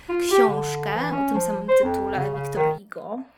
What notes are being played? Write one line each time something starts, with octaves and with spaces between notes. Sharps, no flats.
F4
G4
D3
E3
C#4
F3
C5
F2
C#3
C#3
D#3